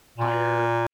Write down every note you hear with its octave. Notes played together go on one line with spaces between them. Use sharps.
A#2